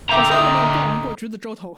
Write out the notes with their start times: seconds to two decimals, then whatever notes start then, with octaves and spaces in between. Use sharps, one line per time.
0.09 A#2 D3 D#3 E5 G5 A#5 D6
0.31 D#4